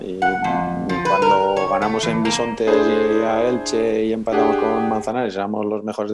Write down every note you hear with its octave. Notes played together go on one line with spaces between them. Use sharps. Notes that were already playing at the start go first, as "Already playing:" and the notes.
F#5
F2
F3
B4
A#4
C#5
A3
E3
A#3
D4 E4 G#4 C5
D4 G4 G#4 F#5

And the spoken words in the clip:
Y, y cuando ganamos en Bisontes y a Elche y empatamos con Manzanares, éramos los mejores